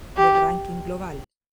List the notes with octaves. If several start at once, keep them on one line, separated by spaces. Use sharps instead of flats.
G4